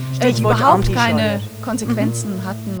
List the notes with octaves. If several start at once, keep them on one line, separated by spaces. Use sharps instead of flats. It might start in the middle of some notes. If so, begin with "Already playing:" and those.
Already playing: C3
A#2
A#2
G#2
A2
A#2
A2